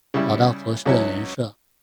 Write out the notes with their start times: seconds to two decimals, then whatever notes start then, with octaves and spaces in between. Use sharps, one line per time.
0.14 C#3 G3 C#4 E4
0.86 C#2 C#3 F#3 C#4 E4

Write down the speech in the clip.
找到合适的人设，